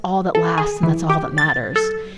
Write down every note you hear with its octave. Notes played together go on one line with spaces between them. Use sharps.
A4
G#4
E3
G4
A6
A4